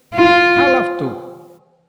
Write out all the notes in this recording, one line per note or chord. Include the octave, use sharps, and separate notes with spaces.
F4